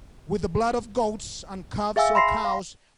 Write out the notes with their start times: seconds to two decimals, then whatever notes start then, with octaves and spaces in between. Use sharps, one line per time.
1.96 G#4 E5 F5 G#5 E6
2.15 B5 C6 A#6 C7
2.45 F5